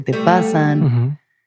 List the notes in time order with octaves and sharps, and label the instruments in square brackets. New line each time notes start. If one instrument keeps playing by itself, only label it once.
[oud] G3 A3